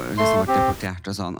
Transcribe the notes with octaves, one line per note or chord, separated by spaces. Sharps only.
A3 C6
C4 G4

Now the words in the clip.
liksom ble deportert og sånn.